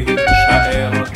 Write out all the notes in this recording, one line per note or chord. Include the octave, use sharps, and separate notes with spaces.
G4
C#5
F#5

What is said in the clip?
יישאר